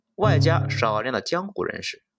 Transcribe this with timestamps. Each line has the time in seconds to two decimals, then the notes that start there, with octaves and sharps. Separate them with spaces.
0.23 G#2 C#3